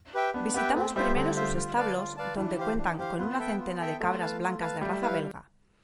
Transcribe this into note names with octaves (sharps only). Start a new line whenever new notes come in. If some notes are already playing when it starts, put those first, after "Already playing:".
G4 B4 E5 G5
B3 D4
B3 G4 B4 E5 G5
A3 C4
G3 F4 C5 E5
D3 C4
F4 C5 E5
F4
B4 D5 F5 A5
F4
B4 D5 F5 A5
E3 D4
G4 C5 F5
D4
G4 C5 F5
B3 F4
A4 E5 G5
F4
A4 E5 G5
A3 F4
B4 F5 A5
F4
B4 F5 A5
G3 A3
E4 B4 F5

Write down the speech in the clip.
Visitamos primero sus establos, donde cuentan con una centena de cabras blancas de raza belga.